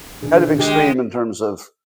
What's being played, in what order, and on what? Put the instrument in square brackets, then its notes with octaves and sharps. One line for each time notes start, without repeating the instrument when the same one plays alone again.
[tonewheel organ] B2 D#3 G#4 [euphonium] D4
[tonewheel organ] D#3 A4 [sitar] G#3 [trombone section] G4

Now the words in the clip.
Kind of extreme in terms of